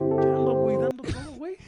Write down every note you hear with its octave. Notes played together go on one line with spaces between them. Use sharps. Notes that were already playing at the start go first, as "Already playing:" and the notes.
Already playing: G2 D3 C4 E4 G4 C5
A4
G4
C5
C5